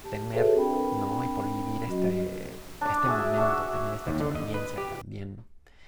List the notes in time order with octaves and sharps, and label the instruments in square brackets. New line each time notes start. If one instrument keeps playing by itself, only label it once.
[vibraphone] G4 A5
F#4 G#4 A4 B4 C#5 E5
C4 D4 A#4 G5 B5
F#3 C#4 F#4 D#5
[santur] D4 D6
F#4 G#4 E5
D4 F#4 E5
[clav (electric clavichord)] D#2
D3
D#5
B4
G4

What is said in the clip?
tener, ¿no? Y por vivir este, este momento, tener esta experiencia también.